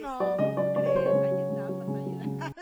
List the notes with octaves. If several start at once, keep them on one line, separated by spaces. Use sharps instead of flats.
F#3 D5
C#3 D#5
F#3 D5
C#3 D5
C#5
F#3 C5
C#5
C#3
F#3
C#3
F#3
C#3
F#3
C#3